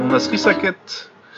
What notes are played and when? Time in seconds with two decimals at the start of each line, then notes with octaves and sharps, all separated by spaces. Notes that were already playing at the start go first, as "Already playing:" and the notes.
Already playing: B2 G#3 B3
0.10 C#4 D#4
0.32 D#4
0.44 D4 E4